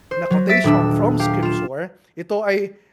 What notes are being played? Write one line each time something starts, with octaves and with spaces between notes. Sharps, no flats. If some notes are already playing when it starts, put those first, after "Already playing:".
C5
F#3
E5 A6 B6 D7
D#1 D4 E6
G4 F5
F4 E7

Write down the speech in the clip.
na quotation from Scripture, ito ay